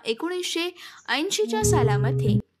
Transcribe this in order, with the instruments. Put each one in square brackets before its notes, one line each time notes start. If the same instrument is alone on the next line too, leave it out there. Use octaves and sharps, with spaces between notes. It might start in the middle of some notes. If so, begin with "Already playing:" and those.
[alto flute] A#3
[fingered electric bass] G#1 D#2 A#2 [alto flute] G#4
[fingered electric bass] C3
A#1 A#2 G#3